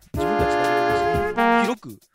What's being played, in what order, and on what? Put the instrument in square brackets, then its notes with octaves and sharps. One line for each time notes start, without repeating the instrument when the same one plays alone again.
[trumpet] D4 [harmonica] F4 [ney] G#4
[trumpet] A#3 [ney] G5